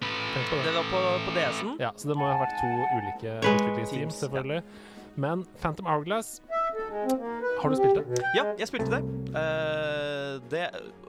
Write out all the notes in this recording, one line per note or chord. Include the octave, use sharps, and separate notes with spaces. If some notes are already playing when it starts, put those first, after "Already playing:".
A3 B4
F#5 G#5 A5
G#3 B4 C#5
E5
A4
G#3
C4
A#3
B4
C4
G4
D3
B2
G5
G#3
C2 A3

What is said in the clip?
Tenk på det. Det var på, på DS-en. Ja, så det må jo ha vært to ulike utviklingsteams, Teams, selvfølgelig. Men Phantom Hourglass Har du spilt det? Ja, jeg spilte det. Uh, det.